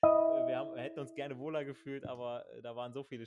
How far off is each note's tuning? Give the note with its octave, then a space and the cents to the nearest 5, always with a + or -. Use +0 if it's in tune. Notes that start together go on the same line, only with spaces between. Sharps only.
E4 -15 D#5 +0